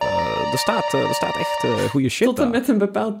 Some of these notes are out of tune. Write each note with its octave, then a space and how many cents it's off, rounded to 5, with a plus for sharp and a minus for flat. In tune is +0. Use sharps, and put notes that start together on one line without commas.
D5 +0 A#5 +0